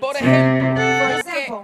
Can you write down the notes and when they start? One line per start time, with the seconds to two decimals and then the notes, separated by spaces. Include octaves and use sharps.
0.20 C3
0.77 A4 F#5